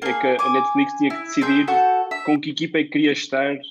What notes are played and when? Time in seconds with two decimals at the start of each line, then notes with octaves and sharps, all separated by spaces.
0.02 A#3 G#4
0.39 G#5 D6
1.10 E4
1.41 C4 G#4 G6
1.68 F#4 A4 F#5 G6
2.11 E5